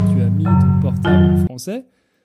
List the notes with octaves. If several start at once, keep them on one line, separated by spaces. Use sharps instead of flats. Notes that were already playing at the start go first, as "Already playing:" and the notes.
Already playing: G#2 D#3 F#3
F#2 C#3 F#3
F2 D#3 F#3 F4